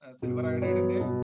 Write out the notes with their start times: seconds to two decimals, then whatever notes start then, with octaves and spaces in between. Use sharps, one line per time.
0.22 G2 B2
0.62 F#3 B3 F#4 C#5
1.00 B2